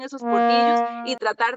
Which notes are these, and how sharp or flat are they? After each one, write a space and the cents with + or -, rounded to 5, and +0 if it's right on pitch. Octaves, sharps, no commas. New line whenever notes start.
A#3 +15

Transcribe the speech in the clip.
esos portillos y tratar